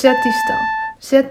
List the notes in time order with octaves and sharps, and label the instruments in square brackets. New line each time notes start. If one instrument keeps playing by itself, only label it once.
[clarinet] A5